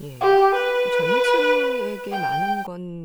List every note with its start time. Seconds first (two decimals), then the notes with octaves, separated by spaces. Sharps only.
0.21 G4
0.55 B4
2.12 G5